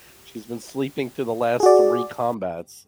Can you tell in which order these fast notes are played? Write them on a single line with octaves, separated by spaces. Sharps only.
G#4 F#4 D5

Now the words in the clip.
She's been sleeping through the last three combats.